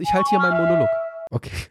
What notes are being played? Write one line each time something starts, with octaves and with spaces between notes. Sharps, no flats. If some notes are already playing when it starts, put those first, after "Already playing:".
G#5
C#6
G#5
F6
E5